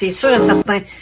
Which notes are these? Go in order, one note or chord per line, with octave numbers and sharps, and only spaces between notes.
A#4
F#2 D#3 F#3 G#4